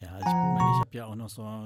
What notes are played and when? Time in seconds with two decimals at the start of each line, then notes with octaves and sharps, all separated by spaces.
0.22 G#5
0.26 F3 F#5 A#5
0.43 C#3
0.60 B2 A#5 C#6